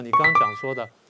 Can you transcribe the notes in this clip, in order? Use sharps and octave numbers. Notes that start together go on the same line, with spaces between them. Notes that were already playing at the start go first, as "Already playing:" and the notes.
C#6
B6
D6